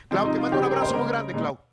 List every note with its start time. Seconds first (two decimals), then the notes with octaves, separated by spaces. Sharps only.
0.11 C3 F3 G#3 C4
0.25 D#4
0.38 F4
0.52 C#3 G3 G4
0.62 G#4
0.72 A#4
0.82 C5
0.93 C#3 G#3 A#4
1.34 A#2 G#3